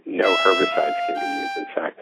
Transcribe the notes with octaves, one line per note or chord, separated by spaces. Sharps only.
E5
F5
G5